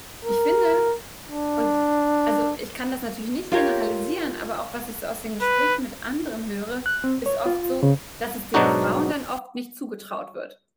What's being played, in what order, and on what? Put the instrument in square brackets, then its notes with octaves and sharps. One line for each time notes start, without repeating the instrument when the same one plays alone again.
[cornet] A#4
D4
[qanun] F4 G4 A#4 C#5
[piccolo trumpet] B4
[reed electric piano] F#6
C4
C#5
F4
C#3
[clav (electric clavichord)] G#2 B2 F#3 D4 D#4 F#4